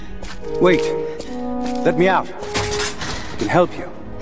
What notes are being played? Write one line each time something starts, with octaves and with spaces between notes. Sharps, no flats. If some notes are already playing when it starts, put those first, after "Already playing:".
D#3 G#4 A#4
B3 C#4
G#4